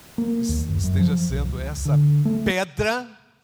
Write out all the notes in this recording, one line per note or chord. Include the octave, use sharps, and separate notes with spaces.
A#3
D#2
F#1
F#2
F3
B1
C#2
D3
A3